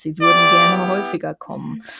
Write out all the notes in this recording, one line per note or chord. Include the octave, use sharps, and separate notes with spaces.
B3 E4 G4 D5 D6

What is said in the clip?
Sie würden gerne häufiger kommen.